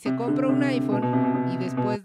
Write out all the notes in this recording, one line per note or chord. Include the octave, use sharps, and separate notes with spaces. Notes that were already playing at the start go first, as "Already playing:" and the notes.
C3
D3
C3
B2
B2
C3
B2
C3
B2